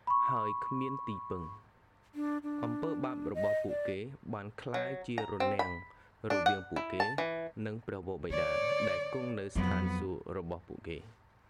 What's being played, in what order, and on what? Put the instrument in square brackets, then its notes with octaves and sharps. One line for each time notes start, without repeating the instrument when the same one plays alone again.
[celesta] B5 C#6
[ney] D4
D4
D#5
D5
[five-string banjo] F#3
A#5
C4
B5
D4
F#5
E4
A5
E3
[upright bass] D3 [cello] C#5 D5
[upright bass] F2 F#3 [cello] B3